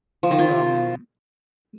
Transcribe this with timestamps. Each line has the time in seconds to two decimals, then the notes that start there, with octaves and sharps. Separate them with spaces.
0.23 F3
0.31 D#3
0.39 F4